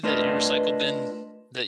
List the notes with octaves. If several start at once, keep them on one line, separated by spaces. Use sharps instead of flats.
A3 D4 F4 A#4 B4 D#5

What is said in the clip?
that your recycle bin that